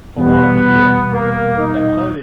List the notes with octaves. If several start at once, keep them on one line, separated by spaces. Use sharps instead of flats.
E2 B2 G3 B3
A#3
D#4